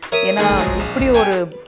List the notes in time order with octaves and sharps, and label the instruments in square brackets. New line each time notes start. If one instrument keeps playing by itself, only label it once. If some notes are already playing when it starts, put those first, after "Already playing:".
[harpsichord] A#4 E5 D#6 [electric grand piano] C#5
[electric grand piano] E2 D#3 A3 [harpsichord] G#4 D#5
[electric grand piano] F3 F#3 G#3
A#1
[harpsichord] C#5 G5 G#5